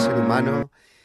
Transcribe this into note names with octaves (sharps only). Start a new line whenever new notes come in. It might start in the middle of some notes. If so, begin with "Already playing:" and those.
Already playing: A#2 A#3 C#4 A#4 C#5